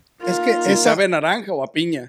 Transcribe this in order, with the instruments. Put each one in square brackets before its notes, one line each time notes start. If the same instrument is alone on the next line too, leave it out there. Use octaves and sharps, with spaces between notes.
[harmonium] A#3 D#4 A#4 [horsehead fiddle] F4